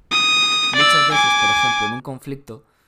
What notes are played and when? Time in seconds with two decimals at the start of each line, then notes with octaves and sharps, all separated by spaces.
0.12 D#6
0.75 D5 E6
1.12 G#5 D6